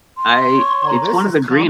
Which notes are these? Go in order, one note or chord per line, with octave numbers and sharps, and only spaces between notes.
C6
C#5
A#5